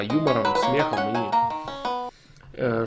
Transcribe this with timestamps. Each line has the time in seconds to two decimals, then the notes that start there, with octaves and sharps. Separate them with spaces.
0.10 G#3 D#5
0.27 C#4 C#5
0.45 F#3 B4
0.55 B4
0.62 A#3 C#5
0.79 D#3 D#5
0.93 G#5
0.97 C#4 F#5
1.15 F#3 G#5
1.32 A#3 A#5
1.50 D#3
1.68 C#4
1.85 B3